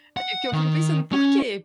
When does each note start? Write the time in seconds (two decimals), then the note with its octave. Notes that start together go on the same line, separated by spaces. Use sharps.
0.17 F#5
0.53 D#3
1.13 C#4